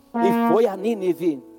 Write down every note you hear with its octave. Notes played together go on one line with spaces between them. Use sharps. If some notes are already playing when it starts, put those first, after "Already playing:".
A#3